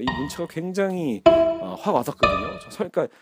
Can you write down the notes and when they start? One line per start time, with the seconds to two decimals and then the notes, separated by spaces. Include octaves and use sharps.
0.08 A#5
1.26 E4
2.23 D5 D#6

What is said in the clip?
이 문체가 굉장히, 어, 확 와닿거든요. 그러니까